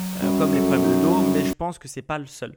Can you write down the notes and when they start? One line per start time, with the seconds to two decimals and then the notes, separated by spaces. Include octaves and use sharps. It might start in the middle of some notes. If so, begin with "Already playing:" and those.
Already playing: F#3
0.22 F#2 G3
0.54 A4
0.84 D#4
1.15 G3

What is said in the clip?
euh, comme les problèmes de dos, mais je pense que c'est pas le seul.